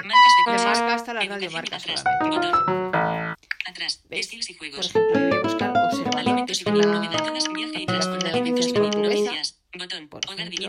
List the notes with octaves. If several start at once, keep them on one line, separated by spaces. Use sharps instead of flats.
B5
A#3
F#5
D#4
F4
E6
F#3
A1
A4
C#4
D5
E4
B3
F5
C#4
B3
B3
G#3
D#4
F#3
B3
G#3